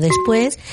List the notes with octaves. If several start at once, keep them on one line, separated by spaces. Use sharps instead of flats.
F#4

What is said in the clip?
Después